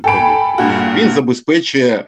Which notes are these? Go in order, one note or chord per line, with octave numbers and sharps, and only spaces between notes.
A4 G5 G#5 B5 D7
G2 A#2 F#4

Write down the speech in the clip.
продукти. Він забезпечує